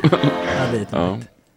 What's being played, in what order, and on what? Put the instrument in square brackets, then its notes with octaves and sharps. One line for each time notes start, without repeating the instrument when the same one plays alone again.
[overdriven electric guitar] F2 D#4 [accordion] F3 A3